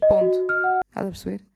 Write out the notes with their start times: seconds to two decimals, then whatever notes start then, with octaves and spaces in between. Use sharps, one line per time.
0.02 D#5
0.21 F#4
0.49 F6
0.64 F#5